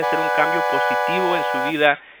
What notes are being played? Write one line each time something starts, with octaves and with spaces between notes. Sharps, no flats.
B4 D5 F#5 G#5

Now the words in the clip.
hacer un cambio positivo en su vida,